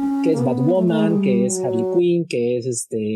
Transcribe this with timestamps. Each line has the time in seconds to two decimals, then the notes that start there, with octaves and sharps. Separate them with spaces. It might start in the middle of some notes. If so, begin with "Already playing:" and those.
Already playing: C#4
0.33 A#3
0.39 B3
0.76 A3
0.88 A3
0.99 G#3
1.10 G3
1.47 F#3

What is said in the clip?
que es Batwoman, que es Harley Quinn, que es este,